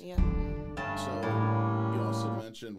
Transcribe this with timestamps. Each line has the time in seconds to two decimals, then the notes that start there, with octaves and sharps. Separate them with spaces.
0.18 D3 D4
0.77 G2 A3 C#4 A5
1.23 A2 G3 A#3 C#4